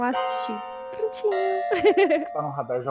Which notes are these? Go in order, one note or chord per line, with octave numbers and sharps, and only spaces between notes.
C5 F#5 A#5 C6 D#6
D5 E5 F5 A#6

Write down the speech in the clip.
lá assistir. Prontinho. tá no radar já